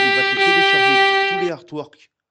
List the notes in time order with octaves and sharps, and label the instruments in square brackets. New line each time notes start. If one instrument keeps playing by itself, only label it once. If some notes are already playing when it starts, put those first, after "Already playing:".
Already playing: [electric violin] G4
G4